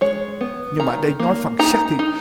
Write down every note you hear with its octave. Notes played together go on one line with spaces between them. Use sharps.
G#3 C#5
B3
D#3 A#5
A#3
D#4 A#5
D#4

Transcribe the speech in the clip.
nhưng mà đây nói phần xác thịt